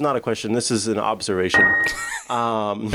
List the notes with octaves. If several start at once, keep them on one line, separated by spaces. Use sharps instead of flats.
A#6